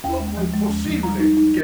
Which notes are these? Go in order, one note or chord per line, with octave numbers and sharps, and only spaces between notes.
D#2 G5
G#3
F3
G#3
D#2
F3
G3 A#5
D#4
D#4